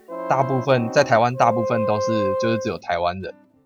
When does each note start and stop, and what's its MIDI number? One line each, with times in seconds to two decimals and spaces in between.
0.10 0.65 53
0.10 0.65 61
0.10 0.65 64
0.10 0.65 72
0.67 1.17 60
0.67 1.17 61
0.67 1.17 63
0.67 1.17 66
1.37 2.76 72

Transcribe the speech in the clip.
大部分在台湾大部分都是就是只有台湾人。